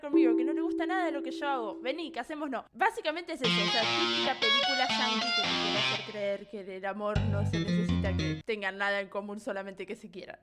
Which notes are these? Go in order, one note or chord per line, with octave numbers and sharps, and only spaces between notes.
E4 G4
F3
G#4
A#2
C#5
F#5
A3
F5
F2
C3
G1
E3
F3
F2
F2
D#3